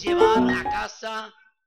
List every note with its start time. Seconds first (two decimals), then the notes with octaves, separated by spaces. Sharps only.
0.07 F4
0.21 A4
0.35 B1
0.49 A#6
0.65 G#5